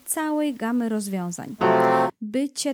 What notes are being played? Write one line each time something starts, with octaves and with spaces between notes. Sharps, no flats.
C3 F3 F#3 A3 C4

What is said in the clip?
całej gamy rozwiązań. Bycie